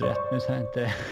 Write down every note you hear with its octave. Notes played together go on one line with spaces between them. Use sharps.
C5 D5 C#6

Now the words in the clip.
rätt nu så jag inte